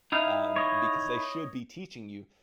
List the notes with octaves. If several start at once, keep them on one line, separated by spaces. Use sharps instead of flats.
D#4 E4 F5
C#5 D#5